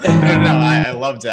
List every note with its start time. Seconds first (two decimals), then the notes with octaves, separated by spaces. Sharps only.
0.07 G#2 E3
0.21 D#3
0.35 G#2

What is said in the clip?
No, no, no. I, I, loved it.